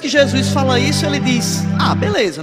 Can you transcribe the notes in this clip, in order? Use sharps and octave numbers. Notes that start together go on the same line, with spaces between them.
G2 D3 G3 F#5 A5
G5 B5
G2 E3 G3